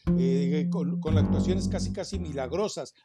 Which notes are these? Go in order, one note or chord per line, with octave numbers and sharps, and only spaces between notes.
F3
G1 F#2
E2